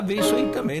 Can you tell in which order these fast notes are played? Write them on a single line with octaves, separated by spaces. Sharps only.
C#5 D#4 G#4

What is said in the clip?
ver isso aí também,